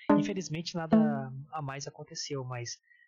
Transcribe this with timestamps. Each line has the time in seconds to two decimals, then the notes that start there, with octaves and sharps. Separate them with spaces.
0.09 G#3 D4
0.93 A3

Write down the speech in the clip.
infelizmente, nada a mais aconteceu, mas